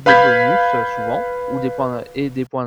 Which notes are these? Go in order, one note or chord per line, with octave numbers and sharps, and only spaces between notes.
B4 F5 B5 G6 G#6 B6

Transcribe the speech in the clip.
des bonus euh, souvent, ou des points et des points